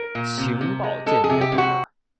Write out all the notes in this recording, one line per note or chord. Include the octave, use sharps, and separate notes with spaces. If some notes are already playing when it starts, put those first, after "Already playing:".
Already playing: A#4
A#2
C3
C3
G#3
G#3 A4
G#4
C3
G4
C3
F#4